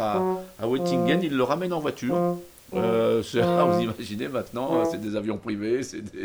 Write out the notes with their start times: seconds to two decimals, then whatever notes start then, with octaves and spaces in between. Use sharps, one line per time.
0.14 F#3
0.79 F3
2.09 F3
2.74 F#3
3.39 F3
4.69 E3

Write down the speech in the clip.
à, à Wettingen, ils le ramènent en voiture. Euh, vous imaginez maintenant, euh, c'est des avions privés,